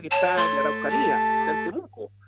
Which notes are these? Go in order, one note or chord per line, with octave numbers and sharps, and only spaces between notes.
C#5 A5
A3 C6
G4 A5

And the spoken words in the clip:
que está en la Araucanía, de Antemuco.